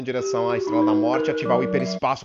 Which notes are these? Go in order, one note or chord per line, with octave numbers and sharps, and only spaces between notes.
G4
F#4
D#4
B4
A#4
F#3
E5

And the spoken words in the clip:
em direção à Estrela da Morte e ativar o hiperespaço